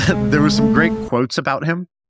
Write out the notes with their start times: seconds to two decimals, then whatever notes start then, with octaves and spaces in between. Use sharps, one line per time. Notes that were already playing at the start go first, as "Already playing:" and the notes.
Already playing: D2 C3
0.08 G#3
0.52 A3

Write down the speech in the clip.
there was some great quotes about him.